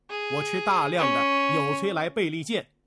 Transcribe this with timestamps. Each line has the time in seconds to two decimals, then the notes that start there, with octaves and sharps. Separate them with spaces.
0.10 G#4
0.98 C#4